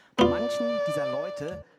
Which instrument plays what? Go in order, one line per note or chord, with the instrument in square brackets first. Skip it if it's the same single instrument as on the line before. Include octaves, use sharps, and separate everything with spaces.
[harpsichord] B3 F4 [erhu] D5